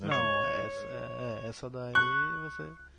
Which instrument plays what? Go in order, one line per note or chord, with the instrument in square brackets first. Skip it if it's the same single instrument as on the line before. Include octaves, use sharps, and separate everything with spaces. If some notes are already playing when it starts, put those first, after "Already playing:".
[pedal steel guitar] C#5
[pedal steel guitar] C#6 [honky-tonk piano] F#6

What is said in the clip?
né? Não, essa, é, é, essa daí você.